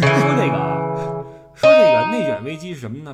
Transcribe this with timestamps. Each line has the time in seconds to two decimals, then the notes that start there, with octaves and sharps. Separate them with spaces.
0.02 C#3 E3
1.63 D#4